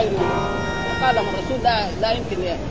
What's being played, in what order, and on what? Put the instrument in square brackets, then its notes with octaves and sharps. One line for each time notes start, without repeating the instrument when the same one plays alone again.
[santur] F3 A#3 [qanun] G3 G#3 [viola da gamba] A#4